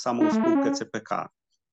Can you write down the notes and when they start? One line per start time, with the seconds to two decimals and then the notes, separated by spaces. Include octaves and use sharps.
0.21 D#4
0.32 A3
0.44 E4
0.55 C#4